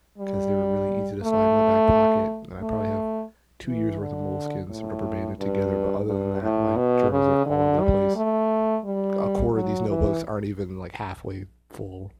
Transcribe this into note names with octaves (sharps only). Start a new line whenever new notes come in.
G3
A3
A3
E3
D3
A2
G2
G2
A2
B2
C#3
D3
G3
A3
G3
F#3
E3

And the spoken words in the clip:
because they were really easy to slide in my back pocket. And I probably have two years worth of moleskins rubber banded together. But other than that, my journals are all over the place. A quarter of these notebooks aren't even like halfway full.